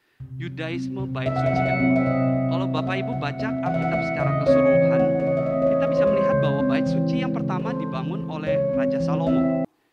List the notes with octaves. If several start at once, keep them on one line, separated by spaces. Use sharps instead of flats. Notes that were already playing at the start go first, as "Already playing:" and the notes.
C3
F#3
C4
C3
C3 E5
F#5
E5
F#3 F#5
E5
C4
E5
C3 D#5
C3
F#3
E5
A3 F#5
C#3 F#5
C4 E5
E3 F#5
E5
F#5
A3 E5
C#3 D#5
C4 C#5
E3
A3 F#5
C#5
C#3 D#5
E5
D#5
C4
C#5
D#5
E3
C5
C#5
G#3 C5
C#3
C4
E3
G#3
C#3
C5
C4 A4
E3
G#3
C#3 C#5
C4
E3
C4 E5